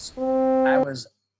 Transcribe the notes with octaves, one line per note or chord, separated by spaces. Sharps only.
C4